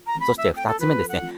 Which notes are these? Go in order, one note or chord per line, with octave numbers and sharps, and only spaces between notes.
A#5
B5
E5
G5
A4
B4
F#5